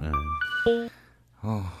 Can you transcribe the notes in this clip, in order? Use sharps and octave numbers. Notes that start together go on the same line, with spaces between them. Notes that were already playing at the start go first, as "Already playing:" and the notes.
D6
F#6
A#3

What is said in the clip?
예. 어